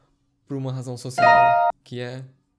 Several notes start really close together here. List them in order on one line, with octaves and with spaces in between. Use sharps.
F5 D#5 A#5